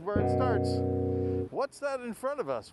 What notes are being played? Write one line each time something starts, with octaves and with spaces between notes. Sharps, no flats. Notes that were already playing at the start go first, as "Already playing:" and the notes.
F#2 B2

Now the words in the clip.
where it starts. What's that in front of us?